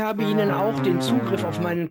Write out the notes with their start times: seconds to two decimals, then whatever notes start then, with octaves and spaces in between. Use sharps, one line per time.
0.18 D#3
0.47 C#3
0.77 C3
1.07 A#2
1.36 G#2